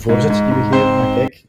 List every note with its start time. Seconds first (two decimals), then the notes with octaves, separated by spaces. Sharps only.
0.09 G#2
0.30 G#2
0.51 G#2
0.72 C4 C5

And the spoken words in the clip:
voorzet die we geven van kijk,